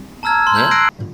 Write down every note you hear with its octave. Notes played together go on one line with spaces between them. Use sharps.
A5 A#5 E6 F6 G#6
C6 G#6
G6 G#6 F#7
E6 F#6 G#6 A#6 C7 D7